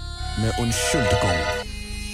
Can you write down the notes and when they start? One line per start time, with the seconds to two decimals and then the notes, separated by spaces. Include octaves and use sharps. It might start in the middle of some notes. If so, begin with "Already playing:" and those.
0.14 F#5
0.64 B4 D#5 F5 A5 F#6 B6